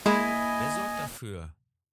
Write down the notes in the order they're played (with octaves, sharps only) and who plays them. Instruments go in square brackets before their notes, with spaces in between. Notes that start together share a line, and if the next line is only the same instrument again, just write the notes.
[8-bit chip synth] G#3 [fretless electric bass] A#3 [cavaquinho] E4 [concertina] D#5 G#5